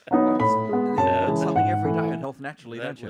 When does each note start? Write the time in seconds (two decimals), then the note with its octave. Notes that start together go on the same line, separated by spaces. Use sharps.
0.11 F#3 B3 D#4
0.40 A2 B5
0.69 G#3 B3
0.98 F#2 A5
1.27 C#3 E3 G#3
1.56 G#2 F#5
1.85 E3 A3